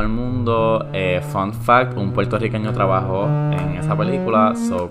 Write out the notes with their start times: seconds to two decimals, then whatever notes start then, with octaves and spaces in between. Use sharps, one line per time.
0.25 G#2
0.54 D#3
0.84 D3
1.42 A#2
1.71 B2
2.59 B2
3.18 D3
3.76 D#3
4.04 F#3
4.35 A#3